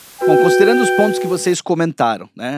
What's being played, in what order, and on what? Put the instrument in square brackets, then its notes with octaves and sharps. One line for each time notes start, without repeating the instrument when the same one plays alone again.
[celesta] F#4 B4 [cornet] G5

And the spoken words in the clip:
Bom, considerando os pontos que vocês comentaram, né?